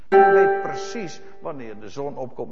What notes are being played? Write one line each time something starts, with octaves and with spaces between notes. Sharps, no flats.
G4 A4 D5 G5